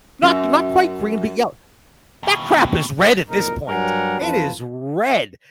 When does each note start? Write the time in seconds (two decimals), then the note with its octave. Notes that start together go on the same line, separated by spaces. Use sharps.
0.22 F#2
2.23 D#2 B2
3.28 F#1 F2 A#2 D#4 A#4
3.69 G2 F#3 G3 A#4 F#5 G#5
4.20 F2 E3 F4 B4 A5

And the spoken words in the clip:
not not quite green, but yellow." That crap is red at this point. It is red.